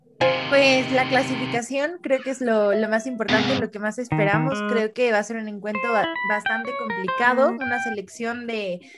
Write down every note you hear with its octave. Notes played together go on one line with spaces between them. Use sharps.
C3 D#3 F4 C5 G#5
E5
F2 G#2 C3 G#3 B3
D#3
D#3
G#3
C5
E4
B5
G5
C#5
A#4
C5
A#3
G5